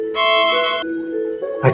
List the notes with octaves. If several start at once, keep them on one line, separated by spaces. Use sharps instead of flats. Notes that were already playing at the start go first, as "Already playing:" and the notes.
E5 C6 C#6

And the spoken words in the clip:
a